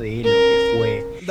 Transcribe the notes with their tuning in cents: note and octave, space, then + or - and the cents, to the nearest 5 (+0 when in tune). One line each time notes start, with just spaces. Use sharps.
C#4 -45 A#4 +5